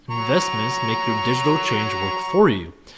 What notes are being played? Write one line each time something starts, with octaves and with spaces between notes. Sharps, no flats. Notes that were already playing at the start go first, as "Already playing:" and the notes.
F#3 A#5 C#6